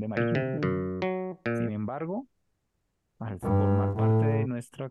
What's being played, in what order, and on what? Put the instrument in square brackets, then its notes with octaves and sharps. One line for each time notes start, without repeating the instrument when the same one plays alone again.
[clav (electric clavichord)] A#2
C3
F#2
F#3
A#2
[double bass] G2
A2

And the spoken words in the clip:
de María. Sin embargo, al formar parte de nuestra